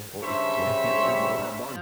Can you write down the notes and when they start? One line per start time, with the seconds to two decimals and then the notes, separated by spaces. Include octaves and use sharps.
0.22 G2 C#3 C5 C#5 E5